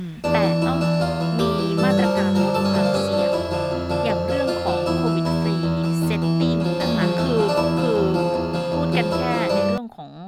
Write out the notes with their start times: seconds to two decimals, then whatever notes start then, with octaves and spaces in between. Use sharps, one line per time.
0.24 E2 D4
0.43 E3
0.61 E2 E4
0.81 E3 D4
1.00 E2 F4
1.20 E3
1.39 E2 G4
1.59 E3
1.78 G2 A4
1.90 C#5
1.98 D3 F3
2.04 A#4
2.16 G2 C#5
2.35 D3 F3 A#4
2.54 G2 A4
2.65 C#4
2.74 D3 F3 A3
2.85 A#3
2.94 G2 C#4
3.12 D3
3.18 F3
3.32 F2 E4
3.51 D3 F3
3.71 F2
3.90 D3 F3
4.09 F2
4.29 D3 F3
4.48 F2 F4
4.67 D3 F3
4.86 E2 E4
5.07 E3
5.25 E2 E4
5.45 E3
5.63 E2
5.84 E3
6.02 E2
6.22 E3
6.41 E2
6.60 C#3 F3
6.80 E2 C#4
6.99 C#3 F3
7.18 E2 A3
7.37 C#3 F3
7.48 D4
7.57 E2 E4
7.77 C#3 F3
7.96 E2
8.14 C#3 F3
8.34 E2
8.54 C#3 F3
8.72 E2
8.92 C#3 F3
9.11 E2 E4
9.31 C#3 F3
9.50 G2 D4